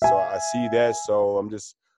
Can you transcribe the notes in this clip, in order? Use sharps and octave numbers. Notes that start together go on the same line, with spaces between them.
E5 G#5